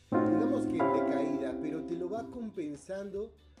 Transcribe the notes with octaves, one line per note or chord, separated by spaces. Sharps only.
A2 C4 C#4 D#4 F4 F#4
C4 C#4 E4 G4 F5 B5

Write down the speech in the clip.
digamos que en decaída, pero te lo va compensando